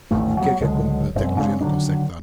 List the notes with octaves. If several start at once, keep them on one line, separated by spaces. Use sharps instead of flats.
A1 E2 D#3 A3
F#3 G3 B3
C#2 D3 F#3 G#3
E1 F#2 C4
C#3 G#3 C4 D4
D3 D#3 F#3 D4